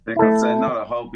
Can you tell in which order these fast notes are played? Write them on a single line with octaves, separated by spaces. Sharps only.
E4 A4 A3